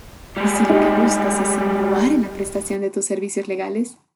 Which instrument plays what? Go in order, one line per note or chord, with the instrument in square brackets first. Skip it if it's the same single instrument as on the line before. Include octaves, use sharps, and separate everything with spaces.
[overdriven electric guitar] G3 G#3
[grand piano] D#4 G4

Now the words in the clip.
Y si lo que buscas es innovar en la prestación de tus servicios legales,